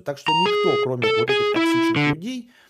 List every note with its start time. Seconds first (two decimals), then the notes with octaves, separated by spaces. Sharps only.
0.28 A#5
0.46 G#4
1.04 A4
1.29 G#4
1.56 E4
1.96 D3